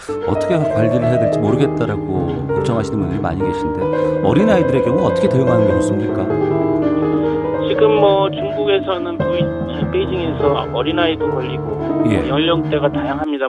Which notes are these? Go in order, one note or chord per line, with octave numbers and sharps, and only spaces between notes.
G2 A4
A#4
G2
D#5
D#2 E5
E5
D#2 C5
C#5
D#2 D5
E5
D#2 D#5
D5
D#2 G#4
G4
D#2
G#4
G2
G2
C#2
C#2
A#4
G3 A4
C#2
D2
D2
G2 A#4
G2
D#2 B4
C5
D#2 B4
C5
F2
B4
F2 C5
B4
F#2 C5
B4
F#2 C5
B4
F3 C5
A2 B4
F3 C5
B4
G#2 C5
F#3
A2
D#2 G#4
G4
D#2 E4
E4
D#2
D4
D#2 D#4
G#4
G2 G#4
A#4
G2 A#4
B4
D#2 C5
D#2 C#5
D2 D5
D2
G2 E5
G2
G2
G2
E2 C5
E2
E2
E2
C2
C2
G#4
D2 A4
D2
G#2
G#2
A#4
D2 A4
D2
D2 A4
E4
D2 D#4
D#4
D#2 D4
D#2
D2
D2
F#2 D4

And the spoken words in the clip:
어떻게 관리를 해야 될지 모르겠다라고 걱정하시는 분들이 많이 계신데 어린 아이들의 경우 어떻게 대응하는 게 좋습니까? 지금 뭐 중국에서는 부이, 에, 베이징에서 어린아이도 걸리고 예. 뭐 연령대가 다양합니다.